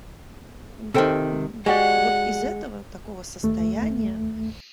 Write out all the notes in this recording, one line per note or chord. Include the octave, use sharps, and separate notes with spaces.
C3 D#3 A4 C5 G5
G#3 F#4 G4 D5 F#5
D#2 A3